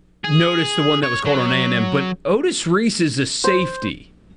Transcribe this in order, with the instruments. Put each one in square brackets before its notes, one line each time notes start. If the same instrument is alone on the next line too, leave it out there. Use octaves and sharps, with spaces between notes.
[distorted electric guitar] G#4
C#5
F#3
[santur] C5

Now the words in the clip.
notice the one that was called on A and M, but Otis Reese is a safety,